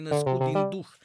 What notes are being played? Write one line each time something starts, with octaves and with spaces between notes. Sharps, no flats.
D3
C3
C3
G3